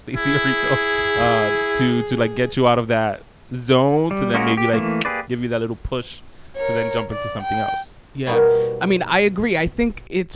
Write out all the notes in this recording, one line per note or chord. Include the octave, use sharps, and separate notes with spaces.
E4 G#4
G3
G#3 A#3 C#4 F#4 A#4
G4
E3 A3 A#3
A#3 G4 G#4 B4 D5
A#4 C#5
D5
G5
B2 G3 A#3 B3 D#4 F#4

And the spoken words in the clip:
Stacey Rico, uh, to to like get you out of that zone to then maybe like give you that little push to then jump into something else. Yeah. I mean, I agree. I think it's